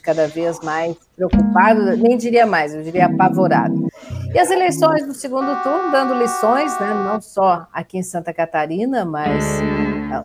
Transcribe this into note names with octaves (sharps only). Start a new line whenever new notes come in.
G#3 A#3
D#3 E3 G3 A#3 C4 E4
F#2 B2
B4 C5 F5 F#5 G#5 A5
D#3 C#4 F4
F#4 G4
D2 D3 G#3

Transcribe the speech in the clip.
cada vez mais preocupado, nem diria mais, eu diria apavorado. E as eleições do segundo turno dando lições, né? Não só aqui em Santa Catarina, mas uh,